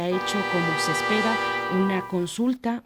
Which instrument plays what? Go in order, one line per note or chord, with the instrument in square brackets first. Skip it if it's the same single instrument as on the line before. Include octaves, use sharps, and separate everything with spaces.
[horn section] A#2 B3 D4 G4 B5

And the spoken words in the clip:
ha hecho como se espera una consulta,